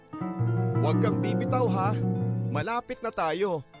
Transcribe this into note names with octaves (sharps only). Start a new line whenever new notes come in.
D#4
F#3 E4
A#2
F4
F#3
A#2 E4
D#4
F#3 D4
A#2 C4
F#4
F#3 F4
A#2
F#3
A#2
F#3
A#2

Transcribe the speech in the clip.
Huwag kang bibitaw ha. Malapit na tayo.